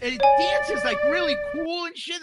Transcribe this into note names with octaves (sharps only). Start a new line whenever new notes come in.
C#5 D5 G#5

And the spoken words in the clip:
and he dances like really cool and shit.